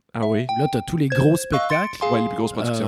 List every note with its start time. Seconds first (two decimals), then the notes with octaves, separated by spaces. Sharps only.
0.23 E5
0.49 G5
1.10 C5 G#6
1.52 D#5 F5 C#6 E6 F#6
1.70 C6 A6 C#7 D7
2.01 G#4 F5 G#5 C6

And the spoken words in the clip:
Ah oui? là, tu as tous les gros spectacles. Ouais, les plus grosses productions.